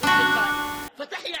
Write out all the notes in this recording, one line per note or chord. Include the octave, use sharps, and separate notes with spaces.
D4 F#4